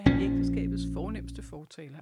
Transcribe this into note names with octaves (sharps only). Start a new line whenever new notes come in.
A#1 F3 C#4